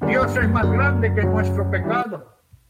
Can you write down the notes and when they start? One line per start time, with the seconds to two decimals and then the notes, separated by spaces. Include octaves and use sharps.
0.01 E2 D3 G3 A#3
0.22 G2
0.42 F#2
0.62 F#2 D3 F#3 A#3
1.23 D2 C#3 F#3 C#4
1.84 E3 G3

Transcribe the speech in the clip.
Dios es más grande que nuestro pecado.